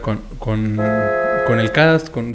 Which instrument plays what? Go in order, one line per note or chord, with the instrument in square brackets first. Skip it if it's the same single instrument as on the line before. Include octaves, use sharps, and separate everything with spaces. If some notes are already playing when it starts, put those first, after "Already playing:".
[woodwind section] F3 G#4 E5